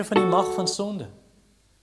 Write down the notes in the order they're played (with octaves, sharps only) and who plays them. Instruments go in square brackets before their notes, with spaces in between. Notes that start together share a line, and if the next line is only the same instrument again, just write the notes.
[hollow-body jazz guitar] F#4 A4